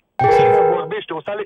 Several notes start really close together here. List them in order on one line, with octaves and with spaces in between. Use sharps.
G5 G#4 A#4 B4